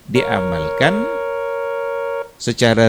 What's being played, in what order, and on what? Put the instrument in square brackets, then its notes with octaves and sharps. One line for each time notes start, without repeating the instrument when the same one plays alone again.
[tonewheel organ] A#4 C#5